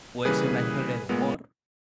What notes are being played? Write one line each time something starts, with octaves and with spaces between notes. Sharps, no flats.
C#3 E3 G3 A#3 G#4 B4
A#2 G#3 B3